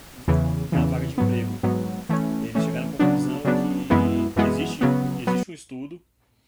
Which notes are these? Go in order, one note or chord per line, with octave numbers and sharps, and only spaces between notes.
E2 C#3 E3
E2 C#3 E3
G#2 F#3 B3
G#2 F#3 B3
E3 A3 C#4
E3 A3 C#4
C#3 F#3 B3 D4
C#3 F#3 B3 D4
F#2 E3 G#3 B3 E4
F#2 E3 G#3 B3 E4
C#3 F#3 B3
F#3 B3